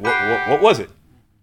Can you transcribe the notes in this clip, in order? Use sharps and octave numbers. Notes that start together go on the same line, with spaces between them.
G4 F#5 G5 B5 F#6 C7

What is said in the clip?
What, what, what was it?